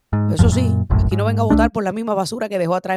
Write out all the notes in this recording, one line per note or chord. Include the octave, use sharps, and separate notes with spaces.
G#2
F#1 E2 G2 F3
F#2 A#2
F1 A#1 F#2 A2
G#2
C2 A3 D4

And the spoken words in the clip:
Pero eso sí, aquí no venga a votar por la misma basura que dejó atrás